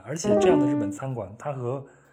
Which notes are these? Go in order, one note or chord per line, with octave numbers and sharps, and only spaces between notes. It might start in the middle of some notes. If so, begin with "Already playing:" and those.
G#3
D#4
G4
F#4
D4